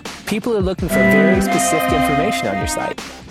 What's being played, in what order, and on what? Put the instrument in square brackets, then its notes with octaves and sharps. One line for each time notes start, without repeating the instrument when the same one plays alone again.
[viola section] G3 B3 C4 [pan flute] E5
[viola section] C4 D#5 C6 [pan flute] F5
[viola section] D#4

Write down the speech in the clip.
People are looking for very specific information on your site.